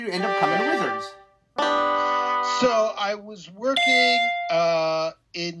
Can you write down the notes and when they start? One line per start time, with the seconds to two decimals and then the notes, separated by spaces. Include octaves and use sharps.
0.18 G4 D5
1.58 B3 D4 G4
3.77 F5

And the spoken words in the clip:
you end up coming to Wizards? So I was working uh, in